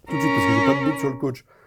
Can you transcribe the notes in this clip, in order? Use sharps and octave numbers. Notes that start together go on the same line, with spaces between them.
C#4 A#4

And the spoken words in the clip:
tout de suite, parce que j'ai pas de doute sur le coach.